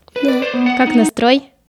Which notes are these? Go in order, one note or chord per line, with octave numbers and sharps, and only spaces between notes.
B4
D5
C5
B3
F#5
D#4